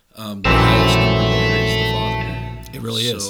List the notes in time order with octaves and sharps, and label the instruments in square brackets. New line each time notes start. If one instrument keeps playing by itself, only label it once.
[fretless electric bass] A#1 [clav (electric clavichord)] F#2 E3 C4 [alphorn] A3 [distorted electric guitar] E5 A5